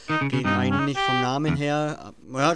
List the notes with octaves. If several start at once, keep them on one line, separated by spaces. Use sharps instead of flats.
D#3 D#4
C#3
C#3
G2 D#4
C#4
D#4
G4
E2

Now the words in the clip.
gegen eigentlich vom Namen her, ja,